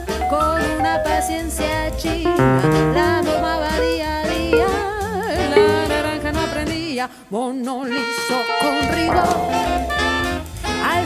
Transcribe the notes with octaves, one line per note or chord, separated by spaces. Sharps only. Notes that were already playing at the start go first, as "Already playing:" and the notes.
F#5
E6
A6
G5
D#5
F#5
F4
C3
D#3
F4
F5
B4
A#4
G#4
A#4
A4 F5
E2 G#2 G#3
D5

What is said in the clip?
con una paciencia china. La domaba día a día, la naranja no aprendía. Mono liso con rigor. Al